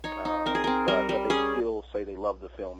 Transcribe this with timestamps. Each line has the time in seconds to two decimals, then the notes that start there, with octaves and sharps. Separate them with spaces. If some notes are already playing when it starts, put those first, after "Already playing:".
0.04 D#4 C#5
0.25 D#4
0.46 C4 A#4
0.55 G#4
0.64 C4 A#4
0.88 G3 A#4
1.09 G3
1.30 C#4 G#4